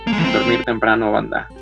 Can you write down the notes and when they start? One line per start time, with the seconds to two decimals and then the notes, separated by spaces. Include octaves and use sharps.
0.07 A#3
0.13 G#3
0.18 E3
0.24 C4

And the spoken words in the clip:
dormir temprano, banda.